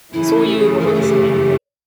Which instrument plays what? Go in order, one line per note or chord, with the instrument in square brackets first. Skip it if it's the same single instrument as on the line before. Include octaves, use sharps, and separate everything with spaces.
[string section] F#2 C#3 E3 A3 [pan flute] E4
[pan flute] G4
G#4
A#4
A4
G#4
G4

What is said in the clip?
そういうものですよね。